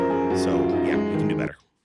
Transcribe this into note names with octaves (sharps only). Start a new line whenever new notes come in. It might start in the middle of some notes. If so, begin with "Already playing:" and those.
Already playing: F#2 F3 A#4 C5
F#2 G#4
F#2 F#4
F#2 F4
F#2 D#4
G#3
D#3